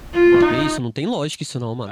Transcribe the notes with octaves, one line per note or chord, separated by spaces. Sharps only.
F4
D#4